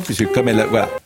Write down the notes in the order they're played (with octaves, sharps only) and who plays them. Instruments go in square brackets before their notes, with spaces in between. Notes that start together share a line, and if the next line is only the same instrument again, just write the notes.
[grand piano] G4
G#4
C5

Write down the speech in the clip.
puisque comme elle a, voilà,